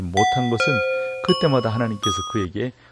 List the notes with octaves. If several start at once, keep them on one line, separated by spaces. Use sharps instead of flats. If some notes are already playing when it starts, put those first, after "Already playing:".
F#5
C5
C#6
D#6